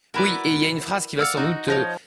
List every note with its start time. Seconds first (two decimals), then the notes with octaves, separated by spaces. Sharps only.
0.14 E4 F#4 A#4 B4 D5
1.19 D5 F5 F#5 E6 F6
1.37 D#4 F#4
1.68 F3 C#5 D#5 G6